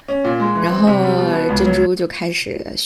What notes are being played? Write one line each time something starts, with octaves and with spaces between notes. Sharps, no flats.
C#4
A#2
G#3
E3
C4
C3
G3
B2
B3
C#2
F#3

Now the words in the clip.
然后珍珠就开始